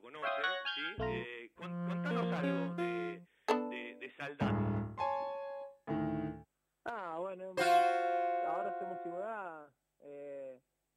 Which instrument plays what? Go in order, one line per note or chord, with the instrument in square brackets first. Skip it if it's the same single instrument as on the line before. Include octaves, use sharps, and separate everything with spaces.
[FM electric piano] C#5 E5 F5 G5 C6 D#6
C#5 F#5 C#6 F#6 A#6
G#5 F6 G6 G#6
B1 A3 F4 A#5
[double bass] F3
[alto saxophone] A#3
C#4
F4
[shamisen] B3 D4 A4
[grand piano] D1 G2 G#3
C#5 G#5 A5 C6
D2 A2 D#3
[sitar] F4 F#4 C5